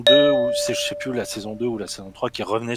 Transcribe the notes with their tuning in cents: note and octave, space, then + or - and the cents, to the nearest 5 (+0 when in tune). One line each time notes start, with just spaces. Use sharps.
D5 -5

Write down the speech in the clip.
2, ou je sais plus la saison 2 ou la saison 3, qui revenait